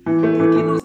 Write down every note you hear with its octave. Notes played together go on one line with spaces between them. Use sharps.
E3
A3
E3
E3